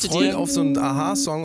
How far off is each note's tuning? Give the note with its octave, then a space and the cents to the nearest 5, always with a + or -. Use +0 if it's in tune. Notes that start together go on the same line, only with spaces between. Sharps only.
C#4 +5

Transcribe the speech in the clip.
freut auf so einen Aha-Song